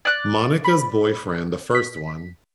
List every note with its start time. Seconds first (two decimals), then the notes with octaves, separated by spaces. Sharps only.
0.05 D5 F#6
0.65 B5
1.75 B6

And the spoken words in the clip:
Monica's boyfriend, the first one,